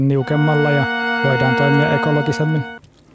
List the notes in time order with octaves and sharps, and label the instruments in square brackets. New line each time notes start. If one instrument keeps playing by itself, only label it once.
[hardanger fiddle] A#3 F#5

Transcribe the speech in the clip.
niukemmalla ja voidaan toimia ekologisemmin.